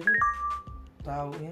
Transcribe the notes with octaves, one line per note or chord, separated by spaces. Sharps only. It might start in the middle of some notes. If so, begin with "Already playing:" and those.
G#6
A#6
D6